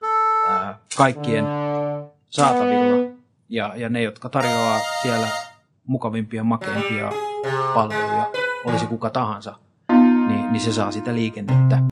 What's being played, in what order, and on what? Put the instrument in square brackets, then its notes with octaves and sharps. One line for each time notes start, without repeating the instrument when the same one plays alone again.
[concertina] A4
[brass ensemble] D3
B3
[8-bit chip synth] D#5 F5 A#5
[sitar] F#3
G3
G#4
C3
G#3
B4
E3
[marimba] B3 [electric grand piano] D#4 F4
[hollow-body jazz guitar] C3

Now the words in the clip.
ää, kaikkien saatavilla ja, ja ne, jotka tarjoaa siellä mukavimpia, makeimpia palveluja, olisi kuka tahansa, niin, niin se saa sitä liikennettä.